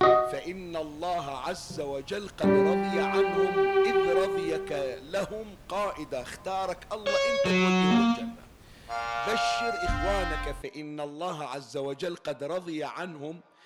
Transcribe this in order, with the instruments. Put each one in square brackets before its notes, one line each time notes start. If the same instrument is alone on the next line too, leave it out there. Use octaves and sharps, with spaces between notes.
[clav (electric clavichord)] F#4 D#5
[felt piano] G3 [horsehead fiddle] G4
[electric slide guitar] C#5
F#3
A#3
[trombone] A#2 [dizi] F5
[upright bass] F1 D4 [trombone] C4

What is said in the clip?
فإن الله عز وجل قد رضي عنهم إذ رضيك لهم قائدا اختارك الله أنت توديهم الجنة. بشر إخوانك فإن الله عز وجل قد رضي عنهم